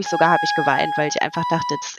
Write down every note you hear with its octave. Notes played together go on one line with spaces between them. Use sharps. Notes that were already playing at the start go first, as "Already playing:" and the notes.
G#5
B5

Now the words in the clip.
ich, sogar habe ich geweint, weil ich einfach dachte, das,